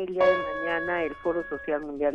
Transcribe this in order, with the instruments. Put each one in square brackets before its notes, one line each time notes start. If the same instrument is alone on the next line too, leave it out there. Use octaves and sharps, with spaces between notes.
[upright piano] C#5